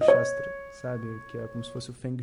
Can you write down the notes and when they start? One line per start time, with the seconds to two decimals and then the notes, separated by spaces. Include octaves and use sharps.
0.01 D#5
0.08 C#5